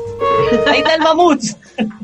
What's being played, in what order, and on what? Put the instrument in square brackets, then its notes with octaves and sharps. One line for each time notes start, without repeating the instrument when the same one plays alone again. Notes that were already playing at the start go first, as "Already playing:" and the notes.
Already playing: [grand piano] A#4
[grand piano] A#4 [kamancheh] C#5
[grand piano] A4
A#4
[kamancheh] D#5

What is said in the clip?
Ahí está el mamut.